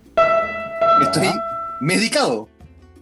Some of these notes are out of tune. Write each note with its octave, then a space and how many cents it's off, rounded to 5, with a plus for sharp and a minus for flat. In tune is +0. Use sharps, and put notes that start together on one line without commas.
E5 +5
E5 +20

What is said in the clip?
Estoy Ah. medicado.